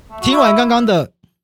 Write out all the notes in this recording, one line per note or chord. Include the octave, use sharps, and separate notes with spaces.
A3
F#4
E4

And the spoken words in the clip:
听完刚刚的